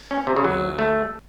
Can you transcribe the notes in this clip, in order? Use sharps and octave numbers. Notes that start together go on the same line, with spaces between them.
C#4
C3
C#3
F#3
A3